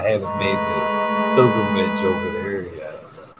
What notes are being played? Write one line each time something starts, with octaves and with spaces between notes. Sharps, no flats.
G#3 A3 B4 D#5 A#5 C#6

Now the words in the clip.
I haven't made the pilgrimage over there yet.